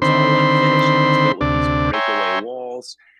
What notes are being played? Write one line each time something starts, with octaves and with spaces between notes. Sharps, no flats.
D3 D#3 C4 C5 B5 C6
D2 C3 D4 D5
C#5 E5 G5 G#5 A#5 C6